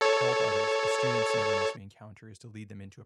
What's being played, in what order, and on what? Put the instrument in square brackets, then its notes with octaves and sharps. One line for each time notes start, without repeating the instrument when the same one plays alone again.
[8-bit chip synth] A4 C#5